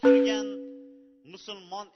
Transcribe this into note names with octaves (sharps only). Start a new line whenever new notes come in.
C#4 B4